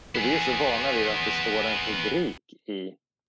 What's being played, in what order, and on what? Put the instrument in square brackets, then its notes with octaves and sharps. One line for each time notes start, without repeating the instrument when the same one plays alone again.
[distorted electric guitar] B3 G#4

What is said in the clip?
För vi är så vana vid att det står en rubrik i,